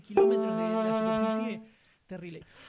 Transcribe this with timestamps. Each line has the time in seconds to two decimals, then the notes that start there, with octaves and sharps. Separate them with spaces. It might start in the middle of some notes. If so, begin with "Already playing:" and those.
0.17 A3 G4